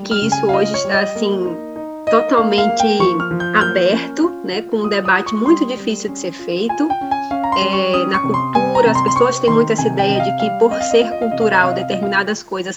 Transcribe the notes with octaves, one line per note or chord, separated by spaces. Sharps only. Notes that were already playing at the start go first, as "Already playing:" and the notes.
Already playing: G3
F6
C#3
G#5
F5
F4 D#5
C#5
G3
D#5
A#3
D#4
D#4
D#4 D#5
A#3 F5
F5
A#3
G5
F3 C#6
F6
F3
G6
F6
A#3 G6
C#4
F4
F4
F4 D#6
D#6
F4
C#6
G3 C6
G3
C#4
F4
F4 G#5
G5
C#4
G#5
C#4 F5
A#5
C6
G3
C#6
C#4 D#6
C#6
C3
C6
G3 G#5
A#5
C3
C6
C6
C4 C#6
D#3 C6
C3 G#5
G5
C3
D#5
F5
G3 F5
C4 D#5
F5
D#5
F4 F5
D#5
F5
C3 D#5
F5
D#5
C3 F5
D#5
F5
F4 D#5
F5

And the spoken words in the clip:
que isso hoje está, assim, totalmente aberto, né, com um debate muito difícil de ser feito. É, na cultura, as pessoas têm muito essa ideia de que, por ser cultural, determinadas coisas